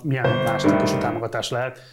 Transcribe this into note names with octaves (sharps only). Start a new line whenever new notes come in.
G1 C5
G2 D#3 A3 D4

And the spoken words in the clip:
Milyen más típusú támogatás lehet?